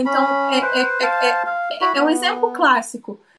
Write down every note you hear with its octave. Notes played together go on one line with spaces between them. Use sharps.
C#4 B5
B4 C5
C5 F5 A5
F5
E4 F#4 B5
B3